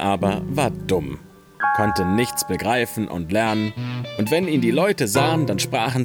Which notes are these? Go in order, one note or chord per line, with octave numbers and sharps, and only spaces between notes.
G#1 F#3
G#5 C#6 F6 G6 G#6
E4
B2
D5
A5
F3
F3
B2 D#3 F4 B4 C5